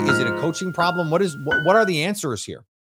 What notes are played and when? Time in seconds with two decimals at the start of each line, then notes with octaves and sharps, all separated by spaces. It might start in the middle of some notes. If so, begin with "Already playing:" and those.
Already playing: G#2 F3
0.08 F6
0.80 F6
1.51 F#6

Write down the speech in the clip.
Is it a coaching problem? What is what, what are the answers here?